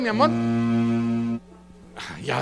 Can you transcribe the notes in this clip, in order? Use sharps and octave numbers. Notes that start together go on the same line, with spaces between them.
A#2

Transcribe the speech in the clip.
mi amor? Ya